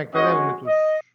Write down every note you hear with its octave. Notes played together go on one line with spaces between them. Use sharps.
G#3 C#4 F#4 D#5
D#5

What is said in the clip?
εκπαιδεύουμε τους